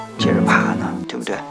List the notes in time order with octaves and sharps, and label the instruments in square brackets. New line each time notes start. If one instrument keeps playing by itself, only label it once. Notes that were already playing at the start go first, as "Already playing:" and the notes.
[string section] F#2 B3 [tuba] A2 [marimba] F3 G3 C#4